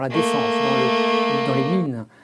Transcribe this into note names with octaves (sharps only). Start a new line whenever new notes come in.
A3 A#3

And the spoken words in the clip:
la défense, dans, le, dans les mines,